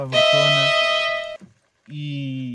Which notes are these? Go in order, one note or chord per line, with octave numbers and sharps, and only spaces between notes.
D#5 E5